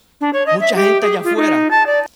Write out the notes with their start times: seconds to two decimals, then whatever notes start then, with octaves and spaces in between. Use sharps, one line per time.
0.21 D4
0.33 C#5
0.46 D#5
0.60 E5
0.75 G4
1.02 G#4
1.24 F4
1.36 D#4
1.71 A5
1.86 D5